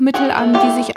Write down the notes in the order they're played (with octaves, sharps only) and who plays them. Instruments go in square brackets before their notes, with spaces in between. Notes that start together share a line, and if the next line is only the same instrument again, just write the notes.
[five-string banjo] C4 F#4 G#4
A3
F4 G4
E4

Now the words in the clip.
Mittel an, die sich